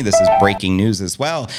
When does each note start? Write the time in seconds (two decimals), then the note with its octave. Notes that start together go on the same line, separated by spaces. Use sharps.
0.13 E5
0.27 A5
0.32 G5